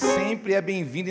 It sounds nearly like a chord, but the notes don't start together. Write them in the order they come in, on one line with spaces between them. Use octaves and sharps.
C4 G#4 C5 C#5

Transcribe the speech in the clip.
sempre é bem-vindo